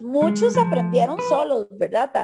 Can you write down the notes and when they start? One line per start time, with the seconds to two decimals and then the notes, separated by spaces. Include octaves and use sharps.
0.22 G#3
0.55 F3
1.19 B4